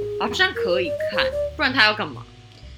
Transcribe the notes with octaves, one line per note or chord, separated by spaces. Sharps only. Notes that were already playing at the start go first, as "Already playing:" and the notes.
Already playing: G#4
A#4
C5
D5
D#5
C5
D5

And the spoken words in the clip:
好像可以看，不然他要干嘛？